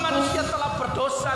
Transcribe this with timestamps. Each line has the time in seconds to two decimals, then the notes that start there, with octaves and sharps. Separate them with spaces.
0.11 C#4